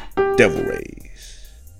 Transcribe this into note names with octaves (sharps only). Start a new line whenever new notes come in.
G4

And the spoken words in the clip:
Devil Rays.